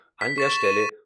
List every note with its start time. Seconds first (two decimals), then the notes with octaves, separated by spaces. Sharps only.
0.21 B6
0.38 C#6 A6 E7
0.64 D#7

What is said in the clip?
an der Stelle,